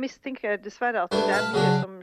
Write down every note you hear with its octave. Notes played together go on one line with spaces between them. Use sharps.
G2 A3 B3 D4
F5 A5 B5
C#3 F#3 D4